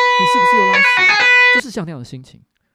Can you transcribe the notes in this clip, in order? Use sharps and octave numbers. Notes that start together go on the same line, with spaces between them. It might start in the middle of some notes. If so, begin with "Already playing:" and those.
Already playing: B4
C#5
B4
F#4
G#4
B4